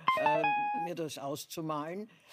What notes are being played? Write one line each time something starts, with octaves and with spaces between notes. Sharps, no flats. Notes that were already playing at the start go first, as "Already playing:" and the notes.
C6
D#5
A5
E5
G#5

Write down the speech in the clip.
äh, mir das auszumalen.